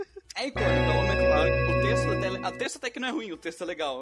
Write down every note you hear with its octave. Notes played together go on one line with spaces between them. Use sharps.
C2 B2 C#5 B6 D#7 E7